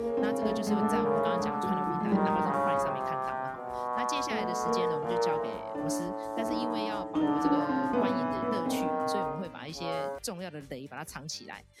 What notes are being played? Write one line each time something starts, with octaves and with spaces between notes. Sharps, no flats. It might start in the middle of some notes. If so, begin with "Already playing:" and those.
Already playing: C#3 A#3
C4
A3
D3 G#3
A3
A#3
C#3
A3
D3 G#3
F#3
F3
G#3
D#3 G3
C#3
C3
B2
B2 A3
A#3
A#2 A#3
A2
A2 D4
E4
D#4
D#4
D3 D4
D4
C#4
F3
C4
E3 B3
B3
D#3 C4
C#3